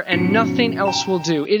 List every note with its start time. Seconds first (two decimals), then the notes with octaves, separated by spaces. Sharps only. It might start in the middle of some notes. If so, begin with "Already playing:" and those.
0.12 G#2 B2 F3 C#4 C#7
0.85 G5 A#5 E7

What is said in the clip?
and nothing else will do. It